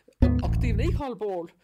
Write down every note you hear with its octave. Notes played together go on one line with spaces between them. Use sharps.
D2 G#2 B3
D1 A1